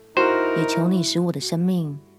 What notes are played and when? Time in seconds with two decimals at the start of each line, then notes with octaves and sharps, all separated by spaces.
0.17 D#4 E4 F#4 A#4 C5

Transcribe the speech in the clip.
也求你使我的生命